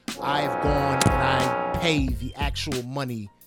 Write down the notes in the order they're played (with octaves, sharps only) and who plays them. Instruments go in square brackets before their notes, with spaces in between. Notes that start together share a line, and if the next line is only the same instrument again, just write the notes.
[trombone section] B1 F2 F3 C#4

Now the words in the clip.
I've gone and I pay the actual money